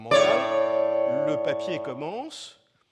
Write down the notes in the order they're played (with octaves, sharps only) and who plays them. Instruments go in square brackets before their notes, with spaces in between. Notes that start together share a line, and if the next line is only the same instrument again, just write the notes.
[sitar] A2 C#5 D5